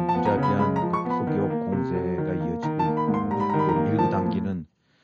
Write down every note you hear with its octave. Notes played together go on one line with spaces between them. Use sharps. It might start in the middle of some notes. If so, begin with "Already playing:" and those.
Already playing: F3
A5
B3
A#5
C#3
B5
G#3 B5
A#5
F3
C#6
B3
B5
D#3
A#3
C3
F#3
D#3
A#3
D#3 A#5
A5
A#3
B5
G#2
C6
G3 A#5
B5
D#3 A#5
B5
A#5
A#3
F3 A5
A2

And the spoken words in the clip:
무자비한 그 포격 공세가 이어지고 있고 네. 또 밀고 당기는